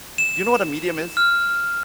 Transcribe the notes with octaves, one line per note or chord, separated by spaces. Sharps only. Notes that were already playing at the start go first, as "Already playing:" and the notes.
E7
F6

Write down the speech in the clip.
do you know what a medium is?